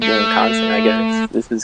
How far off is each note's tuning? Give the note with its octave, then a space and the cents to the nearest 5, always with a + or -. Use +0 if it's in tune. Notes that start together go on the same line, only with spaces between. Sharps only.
A3 +25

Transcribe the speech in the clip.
doing content, I guess this is